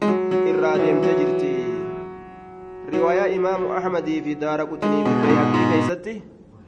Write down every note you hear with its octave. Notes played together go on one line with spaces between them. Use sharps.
G#3
F#3
F#3
F#3
E3
F#3
F#3
G#3
B2
G#2
B2
G#2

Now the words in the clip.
إرادم تجرتي رواية إمام أحمد في دار قطني في بيهقي كيستي